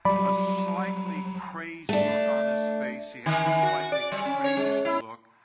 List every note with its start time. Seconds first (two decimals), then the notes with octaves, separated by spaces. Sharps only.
0.05 F#3 G3 D5 B5
1.89 A3 D4
3.26 D#3
3.46 D#3
3.63 F#4
3.92 D5
4.12 G3
4.25 C#4
4.44 C#5
4.57 G#3
4.85 E4